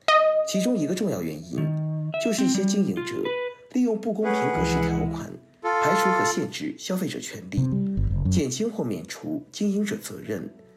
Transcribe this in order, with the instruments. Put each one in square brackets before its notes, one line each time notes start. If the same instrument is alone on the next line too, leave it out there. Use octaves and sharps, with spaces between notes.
[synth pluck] D#5
[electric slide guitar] D#3
E5
C4
G3
F4
B4
[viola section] A3 C#4 [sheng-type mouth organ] G#4 B4 [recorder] F#5
[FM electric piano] C#2 E3 F3 [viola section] G#3 E4
[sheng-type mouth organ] F4 A4
[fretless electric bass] C3
G3
G1
F#1
F#2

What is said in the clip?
其中一个重要原因，就是一些经营者利用不公平格式条款，排除和限制消费者权利，减轻或免除经营者责任，